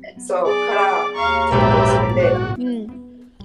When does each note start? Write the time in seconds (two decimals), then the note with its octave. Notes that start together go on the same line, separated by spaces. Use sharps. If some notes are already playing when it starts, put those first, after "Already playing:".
0.45 G#4 D5 D6
1.15 D#2 F5 A#5 C#6
1.52 A#1 G#2 F#3 G4 B4 D5 E5
2.20 F#4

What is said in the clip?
そうから結構それでうん。